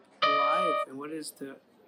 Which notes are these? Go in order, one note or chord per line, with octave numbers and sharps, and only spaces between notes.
D5 D#5